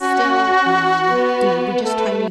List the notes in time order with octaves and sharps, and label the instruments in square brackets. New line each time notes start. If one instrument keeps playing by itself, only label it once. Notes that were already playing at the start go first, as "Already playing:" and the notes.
Already playing: [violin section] C#4 [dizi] F#4
[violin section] B3
[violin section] A3 [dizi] A4
[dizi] B4
B4